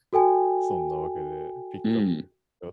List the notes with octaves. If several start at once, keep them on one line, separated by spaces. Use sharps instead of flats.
F#4 A4 G5 G#5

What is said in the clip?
そんなわけで、ピックうアップ、ん。